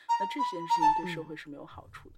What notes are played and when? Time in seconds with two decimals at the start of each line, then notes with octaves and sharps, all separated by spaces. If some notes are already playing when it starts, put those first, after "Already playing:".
0.09 A#5
0.39 B5
0.70 A#5
0.81 A5